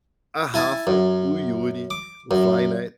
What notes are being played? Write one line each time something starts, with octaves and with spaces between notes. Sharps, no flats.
E4 G#5 A5
F#2
D6
F#2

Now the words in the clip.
a Rafa, o Yuri, o Fly, né?